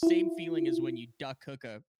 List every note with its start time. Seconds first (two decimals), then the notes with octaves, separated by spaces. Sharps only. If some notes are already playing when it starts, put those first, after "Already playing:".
0.03 E4 F4